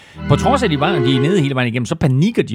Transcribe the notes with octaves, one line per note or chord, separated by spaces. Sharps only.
D#2 G3 B5 E6 F#6 C7
F4 G#4 C6 C#6 F#6 B6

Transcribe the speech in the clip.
På trods af, at de, var, de er nede hele vejen igennem, så panikker de